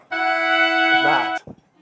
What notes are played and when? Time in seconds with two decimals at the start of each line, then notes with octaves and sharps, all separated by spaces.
0.12 E4 F#5